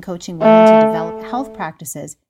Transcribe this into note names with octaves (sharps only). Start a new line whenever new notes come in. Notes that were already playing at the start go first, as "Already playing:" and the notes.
A3